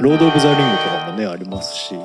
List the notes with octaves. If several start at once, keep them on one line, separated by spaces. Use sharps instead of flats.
D3 D#3 F#4 D5 D#5 G5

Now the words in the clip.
ロード・オブ・ザ・リングとかもねありますし。